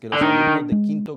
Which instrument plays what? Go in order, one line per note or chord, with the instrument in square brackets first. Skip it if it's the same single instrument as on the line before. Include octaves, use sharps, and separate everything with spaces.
[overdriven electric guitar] D3
[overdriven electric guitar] D#3 [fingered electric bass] D4
[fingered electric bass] D4
G#3